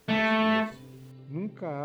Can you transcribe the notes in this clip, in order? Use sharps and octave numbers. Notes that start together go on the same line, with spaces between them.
A3